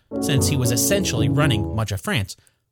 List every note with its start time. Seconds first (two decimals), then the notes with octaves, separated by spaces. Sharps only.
0.11 A3 C#4 F#4
0.37 B2
0.63 A3 C#4 F#4
0.90 E2
1.16 C#3 E3
1.42 E2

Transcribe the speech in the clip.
since he was essentially running much of France.